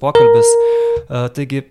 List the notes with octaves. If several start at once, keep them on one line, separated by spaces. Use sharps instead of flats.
A#4